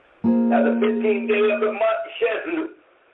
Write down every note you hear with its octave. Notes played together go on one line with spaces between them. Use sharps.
A#3 F4 G#4 C5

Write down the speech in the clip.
Now the 15th day of the month Sheslu,